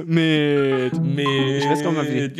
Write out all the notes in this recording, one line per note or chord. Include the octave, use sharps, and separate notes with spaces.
F6
G#4
E3
C6
C#4
A5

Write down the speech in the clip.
mit. Mit. Ich weiß gar nicht mehr wie.